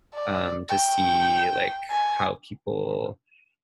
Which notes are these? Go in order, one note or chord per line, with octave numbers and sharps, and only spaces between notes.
D5
G5
G#5